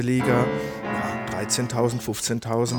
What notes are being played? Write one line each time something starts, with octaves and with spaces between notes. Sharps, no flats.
C#2 A2 D3 C4
B2 G#3 F4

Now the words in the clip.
Liga ja, 13.000, 15.000